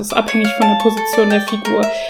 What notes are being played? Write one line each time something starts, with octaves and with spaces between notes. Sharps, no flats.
D6
C#5
F5
A5
C#6
A4
D5
G5
C#6
A#4
E5